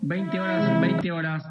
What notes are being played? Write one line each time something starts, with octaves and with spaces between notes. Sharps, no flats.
E4
C3 E3 G#3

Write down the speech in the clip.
20 horas, 20 horas.